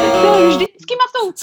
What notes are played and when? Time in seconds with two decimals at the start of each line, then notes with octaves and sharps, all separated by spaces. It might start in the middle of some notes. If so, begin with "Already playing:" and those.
Already playing: A2 A#3
0.14 F#3
0.34 F#3